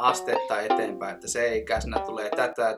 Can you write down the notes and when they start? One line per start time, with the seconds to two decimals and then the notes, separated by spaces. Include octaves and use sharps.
0.08 F#3 F#4
0.33 C5 A#5
0.70 C4 F4 G4
1.96 G3
2.32 E3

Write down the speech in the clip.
asteetta eteenpäin, että se ikäisenä tulee tätä,